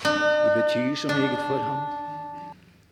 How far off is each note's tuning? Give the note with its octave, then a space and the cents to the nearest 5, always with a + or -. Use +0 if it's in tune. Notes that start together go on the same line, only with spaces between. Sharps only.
D4 +45
D4 -10